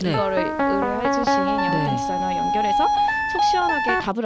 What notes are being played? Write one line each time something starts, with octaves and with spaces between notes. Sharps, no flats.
A4
D#4
C#4
B3
C#4
C#4 G#5
G#5
A5
G#5
G#5
A5
G#5
G#5
A5
F#4 A5